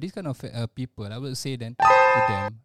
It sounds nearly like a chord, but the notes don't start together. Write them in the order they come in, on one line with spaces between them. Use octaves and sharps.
G5 A5 D#6 B5 C5